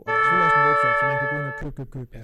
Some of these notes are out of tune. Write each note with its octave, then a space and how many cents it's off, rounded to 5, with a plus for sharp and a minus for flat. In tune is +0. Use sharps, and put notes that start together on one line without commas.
A4 +0 D5 -35